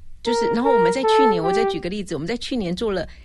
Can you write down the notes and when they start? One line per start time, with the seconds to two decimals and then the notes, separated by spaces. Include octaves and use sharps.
0.26 A#4
0.65 A#4
1.03 A4
1.43 G4